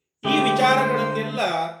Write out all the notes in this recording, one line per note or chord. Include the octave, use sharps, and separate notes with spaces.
D3 G#3 A3 G4
C5